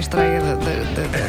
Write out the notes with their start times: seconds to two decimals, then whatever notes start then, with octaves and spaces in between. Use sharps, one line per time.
0.17 G4 F#5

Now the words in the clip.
estreia da, da- da-